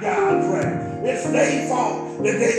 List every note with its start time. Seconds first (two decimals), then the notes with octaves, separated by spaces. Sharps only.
0.05 G#4
0.17 G4
0.29 D#3 A#3 C#4 F4
1.24 D#3 A#3 C#4 D#4
2.19 C#3 G#3 C4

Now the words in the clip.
God's wrath. It's their fault that they